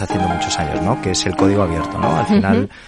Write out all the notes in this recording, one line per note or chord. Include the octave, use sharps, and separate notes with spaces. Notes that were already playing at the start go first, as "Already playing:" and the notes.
D#3 G#3 D#4 G#5
G5
F5
G5
D#3 G#3 D#4
G2 D3 G3 D4 F4
C6
C6
G2 D3 G3 D4 F4 G#5